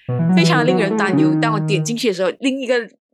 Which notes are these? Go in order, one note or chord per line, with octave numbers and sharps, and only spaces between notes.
B2
E3
F#3
E3
D#3
F#3
E3
A3
G#3
F#3
C#3
D#3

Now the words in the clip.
非常令人担忧。当我点进去的时候，另一个